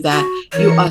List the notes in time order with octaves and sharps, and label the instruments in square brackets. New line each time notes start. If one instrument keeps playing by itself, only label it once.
[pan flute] F#4
[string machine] E3 A#4 C#7 [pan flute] C#5